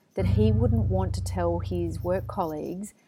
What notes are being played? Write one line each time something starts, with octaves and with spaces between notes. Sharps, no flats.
C2 F#2 A#2